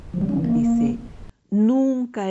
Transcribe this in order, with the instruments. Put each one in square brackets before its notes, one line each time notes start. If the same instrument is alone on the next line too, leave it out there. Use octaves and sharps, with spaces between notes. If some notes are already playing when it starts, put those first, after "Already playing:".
[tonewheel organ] F3
G3
C#4
E3
A#3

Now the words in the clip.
Dice, nunca